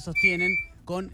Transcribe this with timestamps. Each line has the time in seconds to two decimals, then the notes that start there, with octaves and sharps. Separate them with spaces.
0.16 D7
0.24 C#7
0.37 C#7
0.48 D7